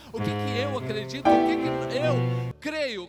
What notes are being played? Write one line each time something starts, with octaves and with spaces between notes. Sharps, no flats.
G#2
C3
A3 B3 E4 G4 D5 G5
C3 C4
B2 F3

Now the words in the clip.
O que, que eu acredito? O que, que eu creio?